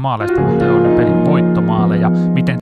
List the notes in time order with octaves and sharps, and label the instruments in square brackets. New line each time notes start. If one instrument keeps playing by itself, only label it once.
[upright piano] F4
F#4
[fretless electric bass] C#3 F3 A#3 [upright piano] G#4
[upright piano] F4
D#4
[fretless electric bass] F3 A#3 C#4
F3 B3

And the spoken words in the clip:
maaleista muuten on pelin voittomaaleja. Miten